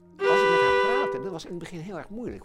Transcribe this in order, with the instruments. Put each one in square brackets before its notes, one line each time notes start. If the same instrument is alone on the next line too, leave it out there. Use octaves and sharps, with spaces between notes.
[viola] G4 B4